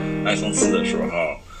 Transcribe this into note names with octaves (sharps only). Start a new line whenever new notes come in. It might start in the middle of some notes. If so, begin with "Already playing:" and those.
Already playing: D#3 G3
C4
G3 G#3 A#3 D#4 G#4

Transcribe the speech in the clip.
iPhone 四的时候，